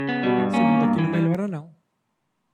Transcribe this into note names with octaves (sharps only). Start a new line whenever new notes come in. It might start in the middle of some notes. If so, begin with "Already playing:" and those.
Already playing: C#3
B3
B2 G3
G2
A#3 C#4
B2
G2
E3
G3